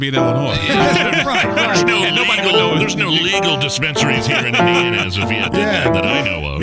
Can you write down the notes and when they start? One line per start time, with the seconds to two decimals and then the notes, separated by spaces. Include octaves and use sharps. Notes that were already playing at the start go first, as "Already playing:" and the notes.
0.16 G2 E3 G3 E4
0.74 G4
0.80 F3 F4
1.43 A2 G3
1.75 F3 F4
2.37 G3 G4
2.53 A3 A4
2.69 F2 D3 A3
3.32 G3 G4
3.96 A#2 A3
4.59 F3 F4
5.22 A#2 A3
5.54 C#4
5.70 D4
5.85 E3 E4
6.10 C#4
6.17 D4